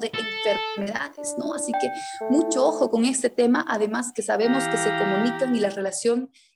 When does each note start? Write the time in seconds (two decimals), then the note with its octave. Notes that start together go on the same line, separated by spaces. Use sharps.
0.14 A4
1.18 D4
1.74 G5
2.21 A3
4.43 E3 G4 F5 A#5